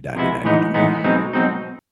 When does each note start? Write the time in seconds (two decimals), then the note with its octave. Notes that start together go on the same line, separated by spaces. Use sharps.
0.15 C3 F3 G#3 B3 E4
0.44 A2 E3 G#3 B3 D#4
0.74 A2 E3 G#3 B3 D#4
1.04 B1 B2 G#3 C4 D#4
1.33 B1 B2 G#3 C4 D#4